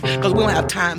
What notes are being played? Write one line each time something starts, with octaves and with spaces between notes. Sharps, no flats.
C3
E1